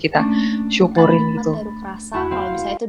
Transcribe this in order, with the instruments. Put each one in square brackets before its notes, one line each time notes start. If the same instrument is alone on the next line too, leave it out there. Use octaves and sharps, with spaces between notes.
[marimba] A3 A#3 C#4 [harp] D4
[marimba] A3 [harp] B5 A6
[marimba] E2 F#4 [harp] E4 F#5
[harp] C4 F5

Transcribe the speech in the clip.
kita syukurin gitu. baru kerasa kalau bisa itu